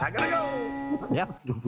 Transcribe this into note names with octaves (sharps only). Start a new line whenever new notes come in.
C#3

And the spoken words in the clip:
I gotta go. Yeah.